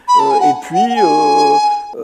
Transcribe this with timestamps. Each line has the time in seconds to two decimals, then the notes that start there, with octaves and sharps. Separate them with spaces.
0.08 B5
0.20 A5
0.31 G#5
0.41 F#5
0.73 F#5
0.89 F#5
0.96 G#5